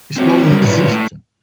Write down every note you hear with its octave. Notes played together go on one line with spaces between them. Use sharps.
C4 F#4 C#5
F#3 G3 D4 A#4
G#3 E4 F4 B4 C#5 D5
A2